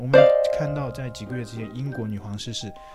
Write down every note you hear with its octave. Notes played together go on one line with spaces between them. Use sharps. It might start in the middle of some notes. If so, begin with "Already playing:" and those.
C5 D5 D#5 F5